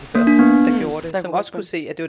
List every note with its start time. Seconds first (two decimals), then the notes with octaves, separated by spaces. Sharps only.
0.15 A#3
0.27 D4
0.39 B3